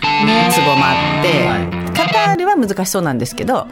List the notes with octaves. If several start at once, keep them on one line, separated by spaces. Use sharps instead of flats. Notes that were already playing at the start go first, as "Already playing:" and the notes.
D3 A5
F3 A5
F2 A5
F2
D3
F3
F2
F2
E3 F5
F5
E5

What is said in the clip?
ね都合もあって、はい。カタールは難しそうなんですけど、